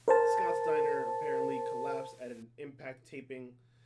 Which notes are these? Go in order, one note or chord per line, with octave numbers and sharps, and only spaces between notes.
A#4 C5 A5